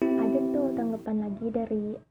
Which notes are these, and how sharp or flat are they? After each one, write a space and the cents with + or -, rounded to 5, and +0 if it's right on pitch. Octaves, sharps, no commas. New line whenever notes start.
C4 +0 E4 +0 G4 -25